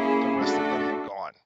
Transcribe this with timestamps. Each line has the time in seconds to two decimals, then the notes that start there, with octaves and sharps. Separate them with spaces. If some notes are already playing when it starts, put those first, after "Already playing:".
Already playing: A#3 C#4 E4 G#4
0.39 A3 D4 F#4 A4